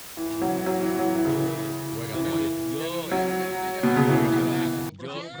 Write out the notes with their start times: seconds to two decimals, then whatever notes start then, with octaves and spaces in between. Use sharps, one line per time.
0.17 E3
0.42 F#3
0.66 F#3
0.82 E3
0.99 F#3
1.15 E3
1.25 C#3
1.35 E3
2.13 E3
3.11 F#3
3.83 B2
3.96 C#3
4.09 E3